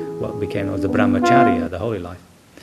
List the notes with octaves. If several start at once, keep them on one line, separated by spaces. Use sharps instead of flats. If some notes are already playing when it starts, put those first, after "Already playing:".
Already playing: E3 G#4
G#4
D4
B3
B3 F4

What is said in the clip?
what became known as the brahmacharya, the holy life.